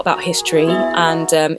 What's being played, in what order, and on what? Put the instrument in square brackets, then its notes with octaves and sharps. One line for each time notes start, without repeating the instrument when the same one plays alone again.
[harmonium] F#4 A#4
A#4
G#4
F#4
E4 G#4
[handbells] B3 F#4 B4 E5 G#5
[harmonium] D#4 F#4